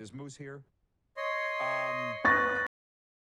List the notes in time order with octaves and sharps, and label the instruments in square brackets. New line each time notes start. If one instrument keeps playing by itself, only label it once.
[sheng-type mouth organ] C#5 D#5 C6
[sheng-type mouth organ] B4 [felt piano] C#6 A6 A#6